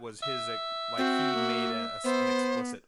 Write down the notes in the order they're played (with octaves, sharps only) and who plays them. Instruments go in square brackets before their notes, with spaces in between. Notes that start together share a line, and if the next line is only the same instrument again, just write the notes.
[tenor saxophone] E5
[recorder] C4 [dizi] F#4
[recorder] A#3
[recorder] B3 [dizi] C5